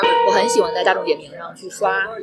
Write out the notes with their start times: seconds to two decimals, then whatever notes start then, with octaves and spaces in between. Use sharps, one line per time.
0.03 A#4 B4